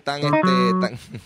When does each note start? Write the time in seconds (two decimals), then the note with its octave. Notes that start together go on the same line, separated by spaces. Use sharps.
0.23 D3
0.33 D#4
0.43 F#3